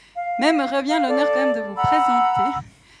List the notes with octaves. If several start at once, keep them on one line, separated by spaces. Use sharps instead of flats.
F5
F5
A4 D5
F#5 A#5 B5 E6